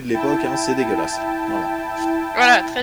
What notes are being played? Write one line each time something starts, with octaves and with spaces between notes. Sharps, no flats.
E4 G5 A5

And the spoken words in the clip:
de l'époque, hein, c'est dégueulasse. Voilà. Voilà, très